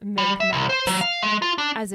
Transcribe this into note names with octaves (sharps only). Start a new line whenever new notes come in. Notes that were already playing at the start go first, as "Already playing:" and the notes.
G3
E5
C2
C5
F#3
F5
G#3
F4
D4